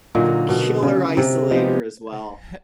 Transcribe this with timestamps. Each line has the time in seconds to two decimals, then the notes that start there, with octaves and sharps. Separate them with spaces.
0.15 A#2 D3 F#3 A#3 D#4 F#4
0.49 B2
0.83 C#3
1.17 C3
1.51 F3 G#3 B3 D#4 G4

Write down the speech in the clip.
killer isolator as well.